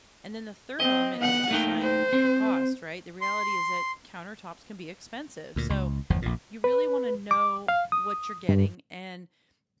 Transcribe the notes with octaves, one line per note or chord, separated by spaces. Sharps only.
C4 D#5
B3 F#5
A3 A#3 D#4 G5
C5
C4
C6
D2 A#2
C#2
G1 E2 F3
A#1 F2 A#2
B4
D6
F5
D#6
G2